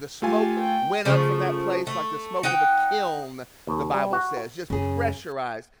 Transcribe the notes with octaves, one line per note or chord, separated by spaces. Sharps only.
A3 F4 G4 G#5
G5
C#3 F3 A3
A3
D#4 D#5 F#5 G5
D#2
G3
F#4
F#2 C#3 G#4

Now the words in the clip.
the smoke went up from that place like the smoke of a kiln, the Bible says, just pressurized,